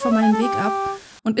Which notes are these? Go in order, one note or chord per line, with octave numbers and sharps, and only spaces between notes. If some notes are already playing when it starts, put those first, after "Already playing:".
C#5
E5
G#5
A4
G4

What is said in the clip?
von meinem Weg ab und